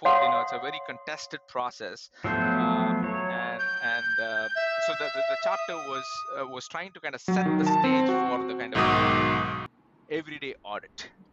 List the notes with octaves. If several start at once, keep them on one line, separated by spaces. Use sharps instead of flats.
C#5 F5 F#5 C6 D#6
F3 F#3 A3 B3 C5
F#3 C#5
G6
E5
D#6
F#3
D#3
A5
C4
F#4
B1 G#2 D#3 F#4 D#6